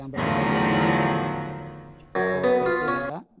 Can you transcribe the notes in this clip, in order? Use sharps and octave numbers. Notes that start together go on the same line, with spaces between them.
E2 A2 D3 D#3 F3 F#3
F#2
B3
F4
C#4